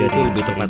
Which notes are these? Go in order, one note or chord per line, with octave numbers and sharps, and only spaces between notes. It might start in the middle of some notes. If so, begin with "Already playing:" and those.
Already playing: A#4
A#3 D4
C3
G3 D4